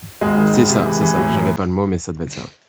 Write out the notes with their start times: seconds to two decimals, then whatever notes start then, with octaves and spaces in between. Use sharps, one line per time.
0.21 G#1 G#3
0.37 D#3
0.53 G#1
0.69 C3
0.85 E3
1.01 E3
1.17 A2 F#3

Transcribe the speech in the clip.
C'est ça, c'est ça. J'avais pas le mot, mais ça devait être ça.